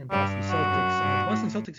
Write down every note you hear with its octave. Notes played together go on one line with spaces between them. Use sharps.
G2 G3
F#4
F#2
G2
A2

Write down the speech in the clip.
and Boston Celtics. Uh, the Boston Celtics,